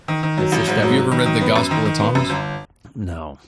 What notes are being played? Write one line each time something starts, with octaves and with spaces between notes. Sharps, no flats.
D#3
D#3
F#3
A1
G#2
F#3
F#3
D#3
D#3
B3
F#2
D#3
D#3
B3
F#2
G1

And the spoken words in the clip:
it's just that. Have you ever read the Gospel of Thomas? No.